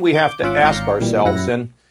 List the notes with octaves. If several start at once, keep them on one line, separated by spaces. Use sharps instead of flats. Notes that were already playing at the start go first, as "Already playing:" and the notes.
D6 G6
G#1 C#4 F4 E5 F#5 D6
G#1 D5 F5 A#5 G6 C#7
A#2 E3 G3
F#2 E4 F#5 A#6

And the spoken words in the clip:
we have to ask ourselves. And,